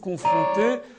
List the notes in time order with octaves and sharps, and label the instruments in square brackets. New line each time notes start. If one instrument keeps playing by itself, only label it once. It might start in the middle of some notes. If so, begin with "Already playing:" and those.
[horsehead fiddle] C#5 D5 [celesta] A#5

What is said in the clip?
confronté